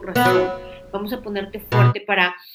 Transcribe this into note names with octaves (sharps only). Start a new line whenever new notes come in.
B3
F#3
B2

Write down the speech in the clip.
razón. Vamos a ponerte fuerte para